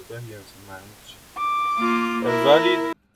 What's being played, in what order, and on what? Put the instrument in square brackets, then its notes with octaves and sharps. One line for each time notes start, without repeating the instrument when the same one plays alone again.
[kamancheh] D6
[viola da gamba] A#3 F4
[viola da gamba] E4 [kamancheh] A#4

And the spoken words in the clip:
و یه مثلا معلوم چی ولی